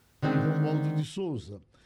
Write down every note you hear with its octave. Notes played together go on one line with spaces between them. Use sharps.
D3 D#3 G#3 C4